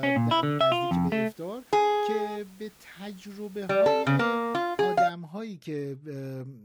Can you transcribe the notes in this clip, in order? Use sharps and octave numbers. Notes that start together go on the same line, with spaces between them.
C#4
A#2
E4
D3
E5
F4
F2
A3
G#4
G3
A4
C#3
A#3
F4
G#4
F5